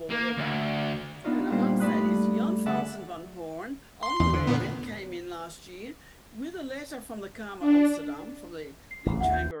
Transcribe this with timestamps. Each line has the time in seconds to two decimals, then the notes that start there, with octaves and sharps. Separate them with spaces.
0.11 A#3
0.38 D2
1.24 B3 D4 D#4 F4 C#5
1.50 A#2 G3 D4 C5
1.80 G2 A3 D5 B5 D#6 F#6
2.66 D3 G#4 D5 E5 F#5 A5
4.03 C6
4.20 E2
4.33 D3
4.47 A#2 B3
7.60 D4
8.91 C7
9.06 A1 E2
9.21 D#2 E5 F#5
9.34 G6